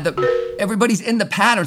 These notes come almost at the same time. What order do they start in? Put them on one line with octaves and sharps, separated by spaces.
F#4 B4 A#4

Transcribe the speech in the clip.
The everybody's in the pattern.